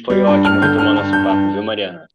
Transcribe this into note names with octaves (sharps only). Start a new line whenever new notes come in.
G3
G2
G2 F6
D3 G6
G2 F6
G2
G2 G6
G2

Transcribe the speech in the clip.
Foi ótimo retomar nosso papo, viu, Mariana?